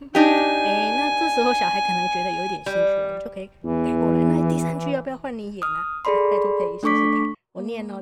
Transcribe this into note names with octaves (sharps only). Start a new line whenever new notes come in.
D4 D#4 G4 G#5
G3
E2 E3
D#6 F6
G#4 A4 D5 B5 C6
A3 D4 A4 C#6 D6 B6